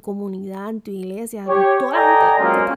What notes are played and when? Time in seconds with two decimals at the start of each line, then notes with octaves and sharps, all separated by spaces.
1.49 G4 C#5
1.95 A4 D5 D#5 G5 G#5 A#5
2.39 F#3 G#3 A#3 C4 C#4 F4